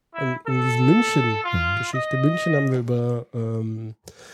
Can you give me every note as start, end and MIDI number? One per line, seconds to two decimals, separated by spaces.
0.14 0.34 64
0.47 1.42 69
1.45 1.89 65
1.94 2.77 75